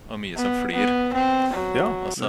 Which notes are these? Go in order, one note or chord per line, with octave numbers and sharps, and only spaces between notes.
B3
B3
C4
F#3